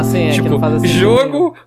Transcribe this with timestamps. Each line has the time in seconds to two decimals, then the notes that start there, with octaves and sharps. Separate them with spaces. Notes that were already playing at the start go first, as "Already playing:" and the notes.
Already playing: A#2 A3 C4 G4
0.65 F4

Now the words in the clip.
Ah, sim, é tipo, que não faz assim jogo, nenhum.